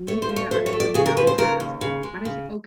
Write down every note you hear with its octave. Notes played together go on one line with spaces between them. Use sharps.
A3 C#5
C5
F3
C#5
A3 C5
C#5
A3
D5
C#3 G#4
A#4
F3 B4
C5
C#3 A#4
D#2
C#3
G#3
C#3